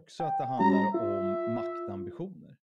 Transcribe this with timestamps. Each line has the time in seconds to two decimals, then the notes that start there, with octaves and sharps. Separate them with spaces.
0.20 G5
0.59 G3 C#4 F#4 A#5
0.94 F4 E5